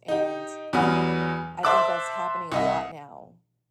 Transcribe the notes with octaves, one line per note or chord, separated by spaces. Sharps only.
D#4 G4
E2 F#3 G3 B3 G#5 F6
C5 E5 A5 D6 E6 F#6
C2 D#5 E5